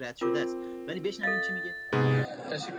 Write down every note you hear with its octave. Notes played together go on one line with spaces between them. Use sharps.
C4 F4 A#4 D6
A4 D#5 F5 A6
G#2 C3 B3 G#4